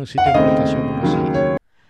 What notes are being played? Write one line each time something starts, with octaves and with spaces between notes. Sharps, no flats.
F#5
F5
D#2 C#3 A3 C4 D#5
D#2 C#3 F#3 A#3
C#5